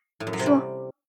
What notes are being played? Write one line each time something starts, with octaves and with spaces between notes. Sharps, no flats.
A2
F#2
F#3
C3
G3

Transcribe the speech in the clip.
说。